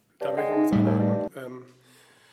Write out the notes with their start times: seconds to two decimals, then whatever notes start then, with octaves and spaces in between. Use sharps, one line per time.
0.21 G2 C#5
0.37 G#3 D5 F#5 G5
0.50 D#4 E5
0.72 A2 G3
0.86 D#2
0.99 G2